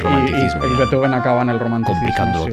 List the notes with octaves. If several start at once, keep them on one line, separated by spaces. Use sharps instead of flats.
G#4
F5
D6
F#5
F4
F#4
G#5
G5